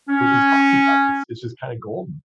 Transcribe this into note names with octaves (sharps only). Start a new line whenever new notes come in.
C#4